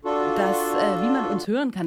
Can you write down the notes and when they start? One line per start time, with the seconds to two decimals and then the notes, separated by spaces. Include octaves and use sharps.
0.05 D4 F4 F#4 A4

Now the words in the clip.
das, äh, wie man uns hören kann.